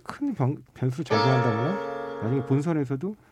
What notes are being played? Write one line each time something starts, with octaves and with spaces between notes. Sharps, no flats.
C#3 A#3 A4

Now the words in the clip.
큰 변, 변수로 작용한다거나 나중에 본선에서도